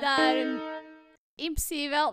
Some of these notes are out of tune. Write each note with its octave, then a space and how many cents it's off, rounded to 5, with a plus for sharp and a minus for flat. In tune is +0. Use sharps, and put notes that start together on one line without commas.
D#4 +15 A4 +30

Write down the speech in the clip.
dar impossível.